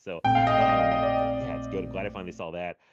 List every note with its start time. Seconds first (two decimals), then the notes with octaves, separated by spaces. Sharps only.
0.24 A#1 A#2 A3 C4 G5
0.35 F5
0.47 D#5
0.58 D5
0.69 D#5
0.80 F5
0.91 D#5
1.03 D5